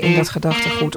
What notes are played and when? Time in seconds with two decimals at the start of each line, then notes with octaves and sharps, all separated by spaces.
0.03 F3
0.51 A#3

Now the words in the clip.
in dat gedachtegoed.